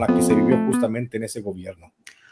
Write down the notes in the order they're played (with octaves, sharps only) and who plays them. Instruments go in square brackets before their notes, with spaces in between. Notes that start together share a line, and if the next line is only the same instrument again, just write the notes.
[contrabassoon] F2 [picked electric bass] B3
[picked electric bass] B3
A3
B3